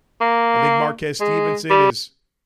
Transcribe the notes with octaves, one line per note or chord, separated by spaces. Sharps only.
A#3
G#3
G3